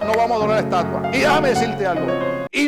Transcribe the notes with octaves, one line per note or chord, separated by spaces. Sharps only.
F#2 D#5
C#3 F#3 A3
F#2
F5
C#3 F#3 A3
F#5
C#3 F#5
F3 C4 D#5
C#5
C5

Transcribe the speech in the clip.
no vamos a adorar la estatua. Y déjame decirte algo, y